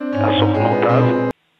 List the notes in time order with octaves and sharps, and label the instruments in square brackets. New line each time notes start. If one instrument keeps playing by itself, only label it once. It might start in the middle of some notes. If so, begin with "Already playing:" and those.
Already playing: [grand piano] C4 D4
[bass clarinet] G#2 [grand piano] C#4
[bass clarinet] G#2 [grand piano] C#4
[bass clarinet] A2 [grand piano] G#3
[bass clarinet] A#2 [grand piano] B3
[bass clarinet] B2 [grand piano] C4
[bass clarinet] B2
A#2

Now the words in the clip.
הסוכנות אז,